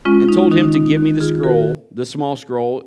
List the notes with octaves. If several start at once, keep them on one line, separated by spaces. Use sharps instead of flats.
G#3 C#4 F4
D#4
D#3 D#4
D#4
D#3
F4 G#4
D#3 F#4 A#4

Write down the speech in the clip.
and told him to give me the scroll, the small scroll.